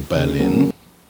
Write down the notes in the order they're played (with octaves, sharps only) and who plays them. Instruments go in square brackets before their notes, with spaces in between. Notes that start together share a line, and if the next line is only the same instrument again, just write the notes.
[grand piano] C#3
F#3 A#3 C#4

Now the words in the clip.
Berlin